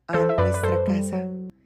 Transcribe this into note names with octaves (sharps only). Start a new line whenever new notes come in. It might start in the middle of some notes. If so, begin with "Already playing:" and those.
E3 A4 C5
E5
F#2 B4 D5
B4
F#2 A4 C5
G3
F#3